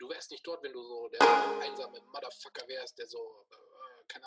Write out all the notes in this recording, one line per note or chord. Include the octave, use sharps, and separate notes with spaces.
G#3 G#4 A#4